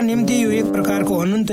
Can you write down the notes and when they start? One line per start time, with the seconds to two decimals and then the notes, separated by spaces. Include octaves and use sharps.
0.12 C#3
0.48 G2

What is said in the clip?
निम्ति यो एक प्रकारको अनन्त